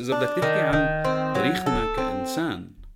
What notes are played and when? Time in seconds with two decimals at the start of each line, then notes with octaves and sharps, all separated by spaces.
0.12 D4
0.42 D#3
0.73 D#3
1.05 C4
1.35 F#3
1.66 A4
1.98 C4